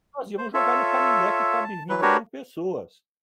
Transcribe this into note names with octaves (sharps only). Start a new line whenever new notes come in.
C5
F4 A4 C#5 E5
A5
E3 F#3 B4
D4 F#4 G4 A#4 B4 C#5